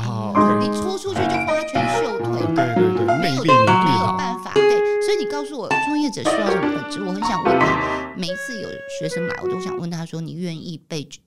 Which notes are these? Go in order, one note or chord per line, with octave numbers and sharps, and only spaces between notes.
G#3 D#4 C6 D6
F#1
D7
D#5
B1
A#4
A#2
E3
F5
F#3
A#2
F5
C5
F#3
G#4
A5
D#4 E4 D5 D#5
G4 A#4 C#5
D4
A#5 C#6
C3 F4 G4 A4 B4
D#2 C3 D#4 C6 D6 B6
C#5
B4
F#4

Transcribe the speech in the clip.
哦 okay、你戳出去就花拳绣腿嘛。哦、对对对，内力没没有办法。对，所以你告诉我，创业者需要什么本质？我很想问他，每一次有学生来，我都想问他说：“你愿意背